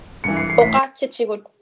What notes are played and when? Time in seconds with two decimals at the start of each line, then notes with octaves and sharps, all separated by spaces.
0.24 G2 E3 C#7
0.37 C7
0.50 C7
0.61 A2 B6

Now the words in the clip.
oqaatsitsigут